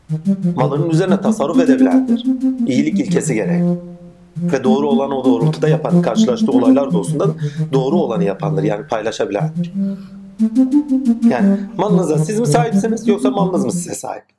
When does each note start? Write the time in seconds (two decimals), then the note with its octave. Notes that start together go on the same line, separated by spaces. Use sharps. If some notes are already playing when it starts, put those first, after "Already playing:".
0.09 D#3
0.25 G3
0.42 F3
0.59 D3
0.75 D3
0.92 D#3
1.08 G3
1.25 A3
1.54 C4
1.67 C4
1.79 C4
1.92 C4
2.08 A#3
2.25 C4
2.41 C4
2.58 A#3
2.75 A3
2.91 G3
3.08 F3
3.25 D#3
3.42 F3
4.36 D#3
4.40 F3
4.65 A3
4.91 A#3
5.25 C4
5.41 D#3
5.66 D#3
5.90 F3
6.16 A3
6.40 A3
6.52 C4
6.65 C4
6.90 F3
7.07 D#3
7.23 D#3
7.40 D3
7.57 D#3
7.73 D#3
7.90 G3
8.15 F3
8.40 D#3
9.39 D#3
9.55 F3
9.73 G3
10.39 A3
10.56 C4
10.72 D4
10.89 C4
11.06 A#3
11.22 A#3
11.39 G3
11.88 F3
12.14 D#3
12.44 D3
12.55 D#3
12.72 G3
12.88 A3
13.05 A#3
13.22 C4
13.38 F3
13.55 G3
13.72 F3